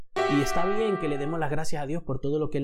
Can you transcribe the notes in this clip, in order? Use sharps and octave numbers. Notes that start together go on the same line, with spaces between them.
F#4 G4 E5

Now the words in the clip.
y está bien que le demos las gracias a Dios por todo lo que Él